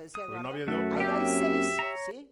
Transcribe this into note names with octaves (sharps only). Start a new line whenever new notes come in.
D#6
F#2 A3 F#4 E5
A#3 C4 C#4 G4 E5
C#5 A#5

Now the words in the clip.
decía Eduardo. no. Ahí hay seis, ¿sí?